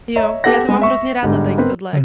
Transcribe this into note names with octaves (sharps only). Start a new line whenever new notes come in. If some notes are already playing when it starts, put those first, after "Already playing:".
C#5 D#5 E5 A#5
B3 G4 A4 B4 F#5 A#6
G#3 B3
E5 C#6
G1 G#2 D3 G3
B3 C4 A#4 B4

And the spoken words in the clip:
Jo, já to mám hrozně ráda tady tohle, mm-hmm.